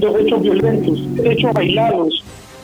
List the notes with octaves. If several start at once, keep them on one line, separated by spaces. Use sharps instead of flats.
G#3
D4 F#4
G#3
D4 F#4
C#3
F#3 B3 F4
C#3
F#3 B3 F4
D3
G#3 D4 F4
D3
G#3 D4 F4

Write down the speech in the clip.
dos hechos violentos, hechos aislados.